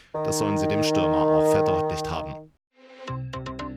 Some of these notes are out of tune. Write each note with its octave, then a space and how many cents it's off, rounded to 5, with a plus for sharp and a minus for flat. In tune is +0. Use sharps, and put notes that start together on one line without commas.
D#3 -5